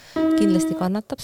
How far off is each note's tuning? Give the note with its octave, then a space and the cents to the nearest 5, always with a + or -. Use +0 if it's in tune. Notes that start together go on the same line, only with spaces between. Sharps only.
D#4 +45